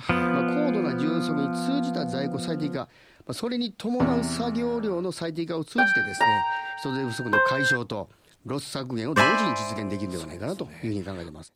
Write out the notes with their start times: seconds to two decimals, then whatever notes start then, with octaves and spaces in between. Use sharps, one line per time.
0.09 F3 B3
4.00 E2 C3
5.78 G5
6.21 A#5
7.33 C5
9.16 C5 D5 E5 G#5 B5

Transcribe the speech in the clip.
はい、まあ、高度な需要予測に通じた在庫最適化、まあ、それに伴う作業量の最適化を通じてですね、人手不足の解消と、ロス削減を同時に実現できるんではないかなというふうに考えています。